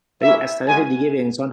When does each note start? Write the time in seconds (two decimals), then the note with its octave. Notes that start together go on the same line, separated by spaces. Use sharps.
0.22 A#3 C#4 E4 E5
0.66 G#3 C#4 F#4 G#5